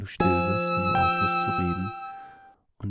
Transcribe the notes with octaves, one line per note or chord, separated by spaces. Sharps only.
F3 G#5 E6
G5